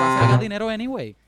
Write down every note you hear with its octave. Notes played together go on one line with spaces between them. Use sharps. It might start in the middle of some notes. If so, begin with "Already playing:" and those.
Already playing: C3
A#2
B2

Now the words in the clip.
pase- haga dinero anyway.